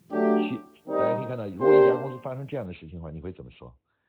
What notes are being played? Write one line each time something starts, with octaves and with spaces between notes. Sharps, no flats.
F#3 A3 D4 G4
D#3 G3 C4 D#4
A#3 D4 G4 C5